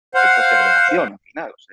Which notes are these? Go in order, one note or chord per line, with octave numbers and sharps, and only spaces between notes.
C5 F5 F#5